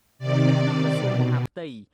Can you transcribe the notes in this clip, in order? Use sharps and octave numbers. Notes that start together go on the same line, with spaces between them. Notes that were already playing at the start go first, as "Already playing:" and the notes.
C3 D#3 D5
D5
B2